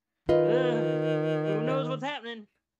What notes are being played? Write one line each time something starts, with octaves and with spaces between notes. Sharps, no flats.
D#3 F4 B4 D#5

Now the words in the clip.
uh, who knows what's happening.